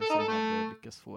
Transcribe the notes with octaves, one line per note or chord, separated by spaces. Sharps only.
A4
D#4
A4
A3